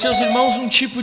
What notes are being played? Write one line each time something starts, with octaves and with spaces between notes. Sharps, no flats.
E5
F#5
D#5
F#5